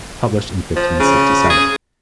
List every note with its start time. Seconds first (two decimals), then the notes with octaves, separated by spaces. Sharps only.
0.76 F3
1.00 C#3
1.50 G#4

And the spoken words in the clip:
published in 1567.